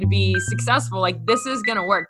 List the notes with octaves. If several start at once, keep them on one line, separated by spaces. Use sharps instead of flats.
G2
G6
A#2
D#6
B6